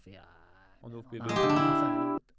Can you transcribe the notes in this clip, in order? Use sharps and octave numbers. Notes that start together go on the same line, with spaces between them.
G#3
G4
D3
D4
E4